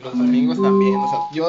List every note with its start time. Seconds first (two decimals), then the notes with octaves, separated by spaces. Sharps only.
0.13 B3
0.56 G3 G4 C6
0.91 G#5 B5